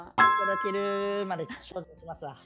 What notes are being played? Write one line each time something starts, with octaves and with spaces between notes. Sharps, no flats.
C6 E6 G#6